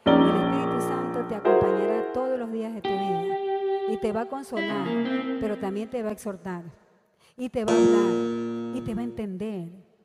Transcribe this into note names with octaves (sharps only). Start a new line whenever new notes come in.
A#1 C#4 D#4 D5 A#5 G7
E4 F#4 G#4 A#4 C5 E5
G4
E4
C#3
A#3
C4
A#2